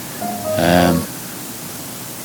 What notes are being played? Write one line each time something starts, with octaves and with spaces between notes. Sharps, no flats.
G#3 F5
G#2
D#5
G#2
F3 D#5
C#5
G#3 A#4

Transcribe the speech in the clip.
Um,